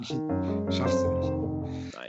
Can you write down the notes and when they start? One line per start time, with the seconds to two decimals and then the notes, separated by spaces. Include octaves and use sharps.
0.10 D#3
0.29 F#2
0.48 G#3
0.67 F#2
0.85 F2 C5
1.04 F1
1.23 D#3
1.43 F1
1.61 F2